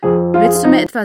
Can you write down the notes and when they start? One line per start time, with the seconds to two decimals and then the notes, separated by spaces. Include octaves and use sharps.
0.03 F2 F3 G#4
0.34 F4
0.45 G#4
0.54 F4
0.64 F3 D#4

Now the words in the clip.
willst du mir etwa